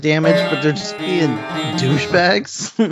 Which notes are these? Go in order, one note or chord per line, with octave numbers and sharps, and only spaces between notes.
F3 D5
G#3
G3
G#3
D#3
D3
C3
F3
D#3
F3
G#3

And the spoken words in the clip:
damage, but they're just being douchebags.